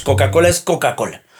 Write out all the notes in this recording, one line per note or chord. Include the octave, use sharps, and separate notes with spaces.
G2